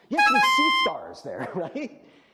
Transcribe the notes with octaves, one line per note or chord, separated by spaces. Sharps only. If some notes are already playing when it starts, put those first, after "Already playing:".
G#5
E6
G#5
C6